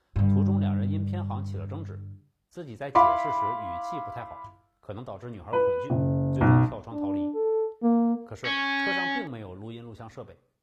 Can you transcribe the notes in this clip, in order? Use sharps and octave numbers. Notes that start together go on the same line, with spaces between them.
G2 D3
E4 F5 B5 C6 D6
B4
F#1
B1
D4
A4
A#3
C#4